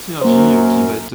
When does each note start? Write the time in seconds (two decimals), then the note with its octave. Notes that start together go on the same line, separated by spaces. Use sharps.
0.21 F#2 F#3 A#3 A#4 C5